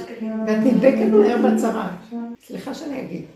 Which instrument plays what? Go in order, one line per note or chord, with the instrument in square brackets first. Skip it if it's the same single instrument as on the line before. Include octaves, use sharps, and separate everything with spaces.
[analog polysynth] A3
A#3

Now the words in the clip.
ואת נדבקת מהר בצרה. סליחה שאני אגיד.